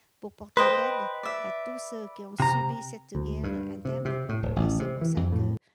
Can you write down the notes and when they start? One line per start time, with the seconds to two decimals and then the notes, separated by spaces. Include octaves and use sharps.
0.57 B4 C5 D#5 G5
1.23 D5 E5
2.40 C3 A#5
3.15 D2
3.44 G2
3.85 C3
4.05 C3
4.29 A2
4.42 D1
4.56 A1
4.80 C3
5.01 E3
5.17 F2
5.32 A2